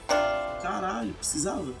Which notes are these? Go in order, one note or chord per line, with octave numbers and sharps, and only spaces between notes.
C3 D4 F4